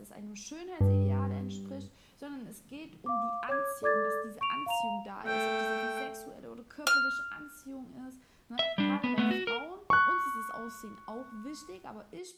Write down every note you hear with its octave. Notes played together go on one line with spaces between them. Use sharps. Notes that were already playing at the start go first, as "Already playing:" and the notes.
G2
F5 D6
C#5 D6 G#6
A4 D5 D6 G#6 A6
C#6 D7 F7
F5 A#5 F7
A3 G5
F6
E5
G3 D4
B3
A3 B3
F#4
A#4
C#6 F#6